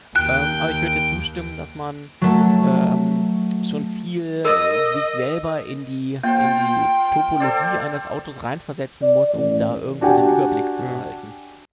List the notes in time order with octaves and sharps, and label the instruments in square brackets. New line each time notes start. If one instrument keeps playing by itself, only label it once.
[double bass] D#2 [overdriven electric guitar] G5 [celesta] F#6
[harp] F#3 A3
[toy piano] A#4 [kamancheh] D#5
[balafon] A#3 [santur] F4 C5 [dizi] G5
[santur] A4 C5 D5
[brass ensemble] D5
A1
[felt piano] D4 F#4 G4 G#5